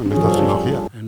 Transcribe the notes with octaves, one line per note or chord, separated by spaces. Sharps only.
C#4
G#4
F3
A4
G3